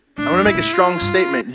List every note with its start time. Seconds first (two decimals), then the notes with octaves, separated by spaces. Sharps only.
0.18 A2 D4
0.32 F2
0.45 G2 E4
0.54 B2
0.59 A2
0.74 F4
1.01 G2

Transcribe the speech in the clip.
I want to make a strong statement.